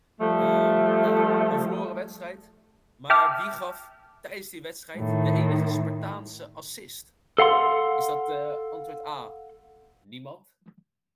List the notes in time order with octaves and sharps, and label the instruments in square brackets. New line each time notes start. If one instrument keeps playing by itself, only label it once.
[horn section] F3 G3 A3
[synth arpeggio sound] E5 G5 A5 D6 F6
[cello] A2 D#3
[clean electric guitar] A4 F5 F#5 C6